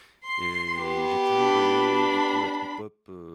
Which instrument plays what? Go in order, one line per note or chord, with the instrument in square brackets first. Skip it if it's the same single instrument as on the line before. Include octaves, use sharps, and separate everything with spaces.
[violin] C6 C7
[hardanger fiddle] B3 G4
[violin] D4 B5